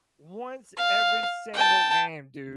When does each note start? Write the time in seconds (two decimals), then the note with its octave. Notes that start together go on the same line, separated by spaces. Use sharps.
0.77 F5
1.54 G5 A5